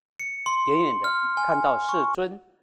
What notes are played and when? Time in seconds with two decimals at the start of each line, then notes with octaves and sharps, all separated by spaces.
0.20 C#7
0.46 C6
1.04 F6
1.37 G#5
1.89 C#6